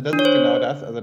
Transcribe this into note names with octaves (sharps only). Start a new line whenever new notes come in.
D4
C#5
C5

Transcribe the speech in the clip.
das ist genau das, also